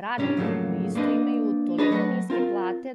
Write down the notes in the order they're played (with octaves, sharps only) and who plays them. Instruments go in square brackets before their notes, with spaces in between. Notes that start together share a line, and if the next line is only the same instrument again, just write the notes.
[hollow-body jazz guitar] C2 G#2 C#4 D4 G4
F2 G#2 C#3 F#3 A3 A#3
A#3 C4 D4 B4 D#5
D4 G#4 B4 C#5 D#5
F#3 A3 B4 D#5 F#5
C4 F4 A#4